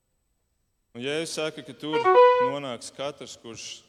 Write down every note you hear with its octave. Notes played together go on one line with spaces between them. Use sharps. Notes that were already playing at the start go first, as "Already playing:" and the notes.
A#4
F#4
B4